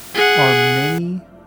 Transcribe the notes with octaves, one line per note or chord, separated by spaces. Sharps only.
G#4 F#5